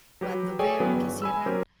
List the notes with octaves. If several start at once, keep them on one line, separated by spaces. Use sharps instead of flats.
F#3 G4 B4
G#4 A4 C#5 D5 G5 G#5
E3 F#3 B3 C#4 B4
G1
G#5 B5 E6
F#3 C#4 G4 A#4 C5